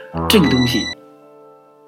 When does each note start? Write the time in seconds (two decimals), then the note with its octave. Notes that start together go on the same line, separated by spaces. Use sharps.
0.13 E2
0.42 B6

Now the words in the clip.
这个东西，